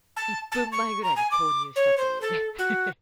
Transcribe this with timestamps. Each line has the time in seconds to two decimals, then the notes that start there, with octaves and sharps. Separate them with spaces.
0.16 A5
0.52 A5
0.72 C#6
1.03 A#5
1.16 G#5
1.31 D6
1.76 C#5
1.97 C5
2.21 A4
2.58 F#4